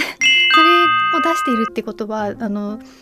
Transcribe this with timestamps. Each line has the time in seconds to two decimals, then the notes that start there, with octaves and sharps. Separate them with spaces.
0.21 C7 E7 F#7
0.51 D#6 G6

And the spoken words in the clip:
それを出しているってことはあの